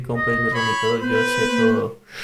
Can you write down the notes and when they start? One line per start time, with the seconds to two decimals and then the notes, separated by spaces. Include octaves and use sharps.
0.16 D#5
0.54 C#5 B5
1.02 B3 B4 C5
1.50 A#3 C5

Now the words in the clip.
compa es mi room y todo, yo sé todo,